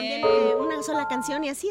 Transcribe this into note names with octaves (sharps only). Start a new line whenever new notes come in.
G#4 A4 C#5 D#5 A#5 D#6
C6
A5 F6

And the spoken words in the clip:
también, eh, una sola canción y así.